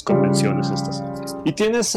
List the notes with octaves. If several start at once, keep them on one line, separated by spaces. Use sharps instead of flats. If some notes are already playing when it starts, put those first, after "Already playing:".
C#3 F3 G3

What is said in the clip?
convenciones estas. Y tienes